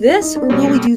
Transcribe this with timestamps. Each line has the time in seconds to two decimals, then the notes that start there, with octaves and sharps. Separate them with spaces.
0.09 E4
0.22 D#4
0.36 D4
0.49 B2 G3 C4 C#4
0.65 A3